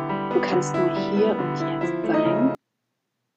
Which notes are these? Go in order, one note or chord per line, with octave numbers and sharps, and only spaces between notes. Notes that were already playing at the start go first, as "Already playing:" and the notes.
Already playing: D3 B3 E4 G4
G3
B3
D3
E4
G3
B3
D3
E4
F3 E4 E5
A3
D#4 D#5
C#3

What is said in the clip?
Du kannst nur hier und jetzt sein.